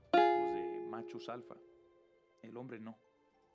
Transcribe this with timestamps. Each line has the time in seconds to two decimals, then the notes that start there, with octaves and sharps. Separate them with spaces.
0.13 F4 G#4